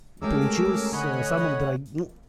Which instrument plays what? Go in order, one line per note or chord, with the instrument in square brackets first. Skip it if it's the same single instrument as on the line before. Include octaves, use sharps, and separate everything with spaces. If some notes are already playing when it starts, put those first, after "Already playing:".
[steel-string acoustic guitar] G#3 A3 G4 [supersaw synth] C#4 G#4 [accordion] A#4 D6 E6
[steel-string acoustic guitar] D3 [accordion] C#5 F#5 [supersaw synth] D#5 G#5 B5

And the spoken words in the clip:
получилась самым дорогим, ну,